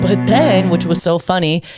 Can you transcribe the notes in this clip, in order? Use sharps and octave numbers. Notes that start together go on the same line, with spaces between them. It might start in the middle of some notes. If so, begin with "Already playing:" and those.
Already playing: B2 F#3
C#4